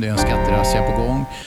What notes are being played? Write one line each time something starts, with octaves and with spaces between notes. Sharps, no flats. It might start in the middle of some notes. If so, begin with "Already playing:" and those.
D1 A#1 C3 D4 G5 A#5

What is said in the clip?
Det är en skatterazzia på gång